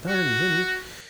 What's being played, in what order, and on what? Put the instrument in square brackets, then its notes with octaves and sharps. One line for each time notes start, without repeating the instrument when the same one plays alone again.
[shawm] F#4